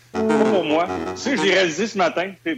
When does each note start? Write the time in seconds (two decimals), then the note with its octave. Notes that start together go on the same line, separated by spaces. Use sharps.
0.15 F#2 A3
0.30 D#3
0.36 C#3
0.44 C3
0.51 A2
0.69 G#2
0.88 F#2
0.97 E2
1.06 F#2
1.25 A2
1.37 D#3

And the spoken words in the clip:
Pas pour moi. Tu sais, je l'ai réalisé ce matin.